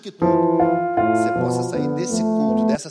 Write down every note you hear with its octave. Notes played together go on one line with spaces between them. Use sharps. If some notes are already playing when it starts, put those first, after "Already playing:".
E3 F3
F4
A2 F4
B2 F3
D3 B3
F3 A3
B3